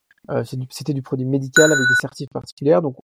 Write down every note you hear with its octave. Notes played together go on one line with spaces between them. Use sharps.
F#6